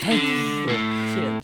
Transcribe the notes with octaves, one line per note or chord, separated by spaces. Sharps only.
D3
A2 A3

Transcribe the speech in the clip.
She didn't.